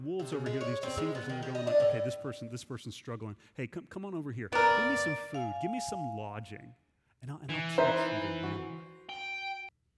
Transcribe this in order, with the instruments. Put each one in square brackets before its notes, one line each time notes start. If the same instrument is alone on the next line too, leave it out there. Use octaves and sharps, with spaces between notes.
[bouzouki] C3
C#3
G#3
C#5
C4
G#3
B3
D#3
G4
D#5
D4
A2
[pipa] B3 A#4 [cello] D5
[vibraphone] F5 G#5
[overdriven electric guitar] E3
[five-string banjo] D#4 B4 E5 [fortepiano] C5
[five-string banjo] F#4
[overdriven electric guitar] G5